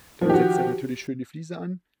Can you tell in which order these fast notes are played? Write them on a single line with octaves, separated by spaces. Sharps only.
F3 D#3 G4 F#4